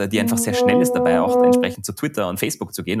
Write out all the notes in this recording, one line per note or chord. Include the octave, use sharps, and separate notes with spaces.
A#3
B3
B3
B3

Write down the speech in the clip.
äh, die einfach sehr schnell ist dabei, auch entsprechend zu Twitter und Facebook zu gehen